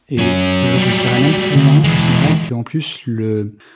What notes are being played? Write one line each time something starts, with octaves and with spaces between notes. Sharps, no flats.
F#3 C#4
F#3 G3
D2
E3 G#3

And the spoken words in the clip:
Et je, dirais même plus loin, je dirais qu'en plus, le,